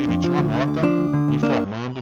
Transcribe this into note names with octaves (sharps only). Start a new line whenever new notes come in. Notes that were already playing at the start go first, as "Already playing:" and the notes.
Already playing: D4
F2
F3
D2
D3
D2
F3 D4
D2
D3
D2
A#3 D4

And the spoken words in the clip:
emitiu uma nota informando